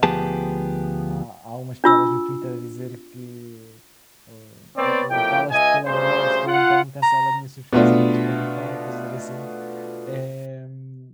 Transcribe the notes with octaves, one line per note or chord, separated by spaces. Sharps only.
D2 F3 B3 G4 G#4 A5
D4 F4 E6
B3 C4 C#5 D5
F2 A2 A#3 G4 G5
C#2 D#5 E5 G#5
D2 G2 C#3 C5
F4 F#5
A#5
B2 A3 B3 D4 F4